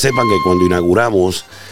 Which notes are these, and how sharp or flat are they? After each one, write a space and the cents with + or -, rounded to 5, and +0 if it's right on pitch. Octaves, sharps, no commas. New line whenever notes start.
C6 +25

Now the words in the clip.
sepan que cuando inauguramos,